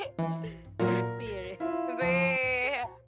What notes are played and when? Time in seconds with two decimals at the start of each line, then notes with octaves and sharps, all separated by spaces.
0.19 E3
0.79 A#2 F#3 A#4
1.60 E4 F4
2.01 F3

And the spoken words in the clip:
in spirit. Be,